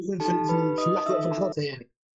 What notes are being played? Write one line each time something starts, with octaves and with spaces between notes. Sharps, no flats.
D#4 G4 A4 A5
B4 B5
D#5 D#6
D#4 A4 E5 E6